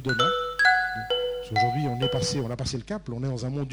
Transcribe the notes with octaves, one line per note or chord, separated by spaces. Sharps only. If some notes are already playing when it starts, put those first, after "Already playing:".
F#6
B4 E6
G#6
F#5 F#6
B4
F#5
B4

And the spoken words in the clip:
demain. Parce qu'aujourd'hui, on est passé, on a passé le cap, on est dans un monde